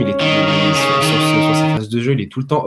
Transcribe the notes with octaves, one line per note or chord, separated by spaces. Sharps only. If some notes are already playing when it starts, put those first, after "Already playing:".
Already playing: C#4
D#3
D#3
C#3
D#3